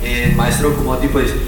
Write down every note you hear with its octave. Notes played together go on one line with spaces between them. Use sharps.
D1 C#3 F3 G#3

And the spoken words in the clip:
El maestro Comotti pues,